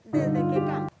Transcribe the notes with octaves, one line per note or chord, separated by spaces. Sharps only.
G2 D3 D#4
F4
G4